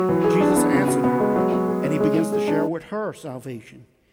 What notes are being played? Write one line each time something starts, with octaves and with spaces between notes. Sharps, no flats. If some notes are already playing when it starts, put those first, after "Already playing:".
Already playing: F#3
E3
G#4
D4
B3
C#3
F#4
B3
G#3
F#3
F#3
G#4
C#4
G#3
G#3
G#4
D4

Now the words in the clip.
Jesus answered her, and he begins to share with her salvation.